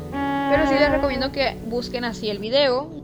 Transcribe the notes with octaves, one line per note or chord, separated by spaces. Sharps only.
C#4